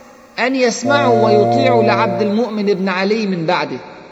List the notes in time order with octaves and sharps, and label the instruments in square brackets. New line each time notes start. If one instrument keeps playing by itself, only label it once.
[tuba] A#2 [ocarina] D5 [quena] F5